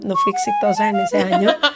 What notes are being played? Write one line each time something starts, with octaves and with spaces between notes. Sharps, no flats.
C#6
F#5
G#5
F#5
A5
F5
B4
F5
D#5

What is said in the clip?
no fui exitosa en ese año.